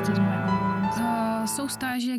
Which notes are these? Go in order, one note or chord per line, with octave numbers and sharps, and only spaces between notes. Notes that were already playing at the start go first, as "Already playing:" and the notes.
Already playing: A2 E3 G3
B5
A5